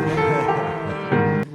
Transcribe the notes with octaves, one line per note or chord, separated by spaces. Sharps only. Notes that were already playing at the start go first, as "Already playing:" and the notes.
Already playing: C2 C3 D#3
A4
G4
G#2 D#3 G3